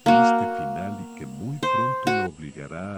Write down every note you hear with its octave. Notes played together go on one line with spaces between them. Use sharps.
A#3 F#4
C5
F#4